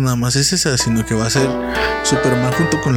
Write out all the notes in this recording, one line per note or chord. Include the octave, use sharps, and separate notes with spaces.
E4 B5
E3 G3 B3 F#4
A3 D4 A4
D#5 G5
G#2 G4 A4 A#5